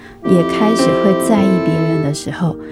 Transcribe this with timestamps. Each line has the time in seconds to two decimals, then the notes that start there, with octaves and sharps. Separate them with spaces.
0.25 F2 E4 G4
0.79 C4
1.36 A4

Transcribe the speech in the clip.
也开始会在意别人的时候，